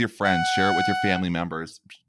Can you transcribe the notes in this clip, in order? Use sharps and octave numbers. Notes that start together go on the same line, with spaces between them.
F#5